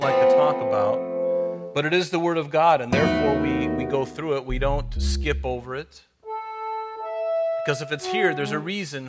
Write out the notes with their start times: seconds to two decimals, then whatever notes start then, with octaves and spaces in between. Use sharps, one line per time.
0.01 F3 A3 B3 C4
2.92 D#2 A3 B3 D#4 F#4
4.50 D#1
4.96 C#2
6.24 A4
7.01 E5
8.01 F#4
8.37 G#3